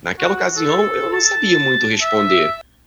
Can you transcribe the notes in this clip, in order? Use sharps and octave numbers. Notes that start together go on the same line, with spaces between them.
F#4
A4
A5
E5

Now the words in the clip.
Naquela ocasião, eu não sabia muito responder.